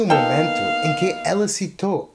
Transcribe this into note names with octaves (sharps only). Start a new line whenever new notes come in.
A#3 B3 D#4 A4 F5 G5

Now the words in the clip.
um momento em que ela citou